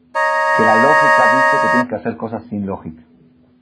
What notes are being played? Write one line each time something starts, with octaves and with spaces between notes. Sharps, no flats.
C#5 D#5 A#5